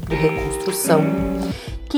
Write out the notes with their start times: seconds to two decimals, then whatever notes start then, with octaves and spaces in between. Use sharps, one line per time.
0.11 G4 A#4
0.84 F#3 G3 C#4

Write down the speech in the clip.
de reconstrução, que